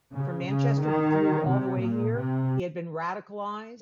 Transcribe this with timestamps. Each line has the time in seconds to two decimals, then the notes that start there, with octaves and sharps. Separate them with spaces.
0.14 C#3
0.48 C#3
0.82 D#3
1.48 C3
1.82 A#2
2.15 C3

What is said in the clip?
from Manchester. He flew all the way here. He had been radicalized.